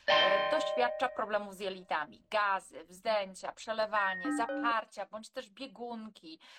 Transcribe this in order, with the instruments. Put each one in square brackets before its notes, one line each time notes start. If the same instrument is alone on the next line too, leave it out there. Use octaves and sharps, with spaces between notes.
[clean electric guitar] D5 D#5 G5 A5 C6
[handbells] A#6
D4
C#5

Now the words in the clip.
e, doświadcza problemów z jelitami, gazy, wzdęcia, przelewanie, zaparcia, bądź też biegunki,